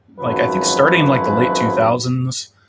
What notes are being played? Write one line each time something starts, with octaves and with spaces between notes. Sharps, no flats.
G#1 F#2 F3 F#3 B4